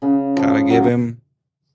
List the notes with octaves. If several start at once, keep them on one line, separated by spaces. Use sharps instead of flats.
C#3
F3
F#3